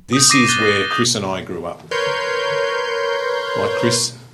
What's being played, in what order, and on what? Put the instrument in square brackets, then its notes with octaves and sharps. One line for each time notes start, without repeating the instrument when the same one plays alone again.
[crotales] D#6 G6
D6 D#6 A#6 C7 D#7
F#6 G6 A6 G7
A#6
C7
D#6 G6
[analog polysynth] A#4 B4 C#5 C6 G6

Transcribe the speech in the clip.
This is where Chris and I grew up. Like Chris,